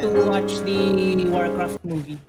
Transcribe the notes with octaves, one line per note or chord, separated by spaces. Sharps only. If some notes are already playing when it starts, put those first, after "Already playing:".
Already playing: G#2 G3 C#4 G#4
G#2 G3 C#4 G#4 C5
G#2 G3 C#4 G#4 C5
G#2 G3 C#4 G#4 C5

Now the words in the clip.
to watch the Warcraft movie.